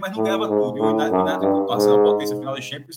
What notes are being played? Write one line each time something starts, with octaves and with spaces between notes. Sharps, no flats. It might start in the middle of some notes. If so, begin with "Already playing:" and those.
A2
G#2
A2
F#2
G2
G#2